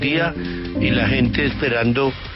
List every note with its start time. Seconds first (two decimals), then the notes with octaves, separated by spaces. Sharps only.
0.01 D3
0.36 F2
0.75 B1 G#2 C4 D4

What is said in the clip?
día y la gente esperando